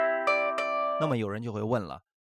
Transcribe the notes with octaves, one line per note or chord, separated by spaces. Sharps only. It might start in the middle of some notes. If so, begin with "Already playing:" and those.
Already playing: C4 E4 G4
D5
D5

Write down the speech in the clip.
那么有人就会问了。